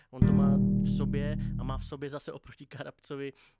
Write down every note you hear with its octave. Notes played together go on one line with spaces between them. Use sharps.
E1 A#2 D#3 G3